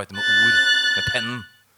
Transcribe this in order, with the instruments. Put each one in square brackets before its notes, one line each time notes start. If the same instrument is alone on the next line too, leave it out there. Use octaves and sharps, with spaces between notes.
[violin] F#6 A6